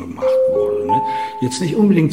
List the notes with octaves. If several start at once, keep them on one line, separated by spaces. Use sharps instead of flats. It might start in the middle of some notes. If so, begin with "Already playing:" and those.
C5
G#4
A5